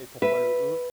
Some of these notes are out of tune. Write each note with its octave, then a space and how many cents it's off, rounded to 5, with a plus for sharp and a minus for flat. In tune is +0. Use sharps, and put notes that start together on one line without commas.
B4 +0 E5 +5